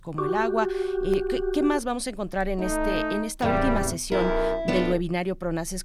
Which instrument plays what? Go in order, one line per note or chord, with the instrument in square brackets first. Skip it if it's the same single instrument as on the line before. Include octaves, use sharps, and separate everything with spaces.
[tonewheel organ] F#4 G4
[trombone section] A3 D#4
[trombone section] G#1 G3 [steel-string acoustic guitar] E2 A2 C3
[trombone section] B1 F#2 A#4 [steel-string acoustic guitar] E4
[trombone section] A2 [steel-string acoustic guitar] B3 D4 F4